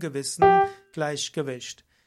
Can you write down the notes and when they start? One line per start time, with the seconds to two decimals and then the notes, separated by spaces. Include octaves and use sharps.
0.42 G4